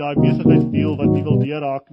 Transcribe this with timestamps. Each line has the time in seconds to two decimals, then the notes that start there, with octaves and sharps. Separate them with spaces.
0.16 C3 D#3 F#3 A#3 D#4
0.44 C3 D#3 F#3 A#3 D#4
0.73 G#2 D#3 F#3
1.02 G#2 D#3 F#3
1.30 B2 G3 B3